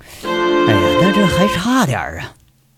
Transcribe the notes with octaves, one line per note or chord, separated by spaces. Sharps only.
F3 A3 D4 C5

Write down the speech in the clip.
哎呀，那这还差点啊！